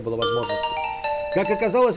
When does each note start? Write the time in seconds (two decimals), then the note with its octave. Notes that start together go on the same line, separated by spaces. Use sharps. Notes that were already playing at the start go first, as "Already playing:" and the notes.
0.22 A#4 D6
0.43 A#5
0.49 D#5
0.63 A#5
0.77 G5
0.84 A5
1.04 D5 A5
1.32 D5
1.45 A5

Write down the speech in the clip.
было возможности. Как оказалось,